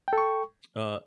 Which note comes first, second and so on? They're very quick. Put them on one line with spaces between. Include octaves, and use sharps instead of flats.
G5 A4 C#6